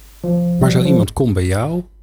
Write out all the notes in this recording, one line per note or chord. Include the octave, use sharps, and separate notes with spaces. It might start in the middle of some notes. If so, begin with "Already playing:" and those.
F3
G3
F#3
F3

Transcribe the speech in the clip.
maar zo iemand komt bij jou